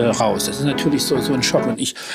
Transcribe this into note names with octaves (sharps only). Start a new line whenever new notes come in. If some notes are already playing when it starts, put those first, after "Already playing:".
Already playing: D2 C#3 G#3 A3 C#4
D2 C#3 G#3
C#2 C#3 E3 G#3 B3
C#2 C#3 E3 G#3
C#3 F#3 A3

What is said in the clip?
raus. Das ist natürlich so, so ein Schock. Und ich